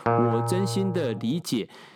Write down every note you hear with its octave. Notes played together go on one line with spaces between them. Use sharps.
A#2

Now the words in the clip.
我真心的理解